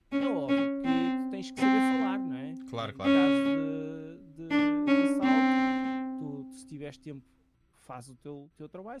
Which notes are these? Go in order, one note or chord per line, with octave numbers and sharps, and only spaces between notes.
C#4
C#4
C4
C4
C#4
D4
C#4
C4